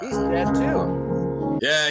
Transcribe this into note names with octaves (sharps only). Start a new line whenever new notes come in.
C#2 C#3 G#3
C#2 C#3 G#3
C#3 F3 A#3
C#3 F3 A#3
D#3 G#3 C#4